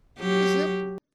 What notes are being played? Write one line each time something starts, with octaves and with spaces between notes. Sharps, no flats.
F#3 G4